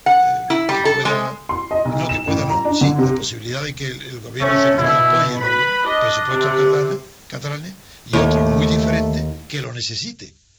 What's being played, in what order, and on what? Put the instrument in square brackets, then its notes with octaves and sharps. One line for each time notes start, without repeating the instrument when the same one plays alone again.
[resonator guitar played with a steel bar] F#5
E4
G3
A4
G#3
[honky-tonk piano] C6
D#5
B1
E7
A1
A#5
D4
D3
C3
[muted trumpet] A3 [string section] C#4
[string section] B2 [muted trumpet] E4
[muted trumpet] B4 [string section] B5
[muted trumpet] D4 [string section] D#5
[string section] C3
[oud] D#2 [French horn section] A3